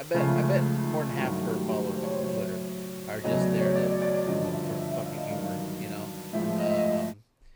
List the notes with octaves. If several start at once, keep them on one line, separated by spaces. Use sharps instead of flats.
C#2 C#3 F3 A3 F4
G2 D#3 F#3 A3 F#4
G4
G4
C5
C#5
C5
A2 F#3 A3 C#5
E2 C#3 F#3 A3 D#5
D5
C#5
D5
D5
G2 D3 F3 D#5
E5
E5
E5
F5
D#5
G2 D#3 F#3 F5
A2 F3 G#3 E5
D#5
E5
D#5